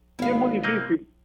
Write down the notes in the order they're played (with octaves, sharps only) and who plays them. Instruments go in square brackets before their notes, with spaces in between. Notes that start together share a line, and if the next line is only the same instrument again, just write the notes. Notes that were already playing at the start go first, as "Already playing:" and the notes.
[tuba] G#1 [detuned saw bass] B3 [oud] E4 F5
[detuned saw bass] C3 [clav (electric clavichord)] A#3 C4 D#5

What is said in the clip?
y es muy difícil